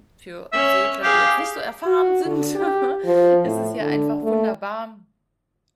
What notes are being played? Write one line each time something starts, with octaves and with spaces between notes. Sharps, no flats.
C#4 C#5 E5
G4 G#4 F5
F#4
D3
G4
F3
A2
D3
A3